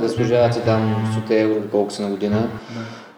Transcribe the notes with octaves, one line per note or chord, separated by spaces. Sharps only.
B2
A#2
A2
A2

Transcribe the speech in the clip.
Да служават си там 100 евро или колко са на година. Yeah.